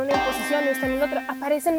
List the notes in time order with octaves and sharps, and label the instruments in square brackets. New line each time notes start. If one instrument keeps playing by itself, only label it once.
[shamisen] D#3 G4 [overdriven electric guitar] C4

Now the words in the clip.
una imposición y están en el otro, aparecen